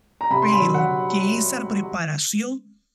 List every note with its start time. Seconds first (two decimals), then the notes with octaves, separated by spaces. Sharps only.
0.21 A#5
0.30 C3 B5
0.42 C6
0.52 B5
0.60 F#3
0.74 F#5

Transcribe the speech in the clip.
pero que esa preparación